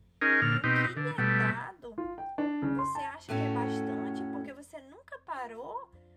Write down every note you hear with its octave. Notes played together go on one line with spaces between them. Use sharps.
C#4 D#4 G#4 A#4
A#2 D3 F6
B2 C4 D#4 G4
D3
B2 G3 A3
F4
G5
D4
C#3
C6
A5
A2 A3 C#4 F#4